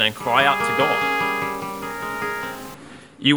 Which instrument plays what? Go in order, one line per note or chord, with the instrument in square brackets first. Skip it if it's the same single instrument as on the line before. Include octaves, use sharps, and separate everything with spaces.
[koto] G3 [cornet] G#4
[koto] G3
A#3
A#3
C#4
G3
G3
G3
[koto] G#4 [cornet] A#4
[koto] G#3
G#4
C4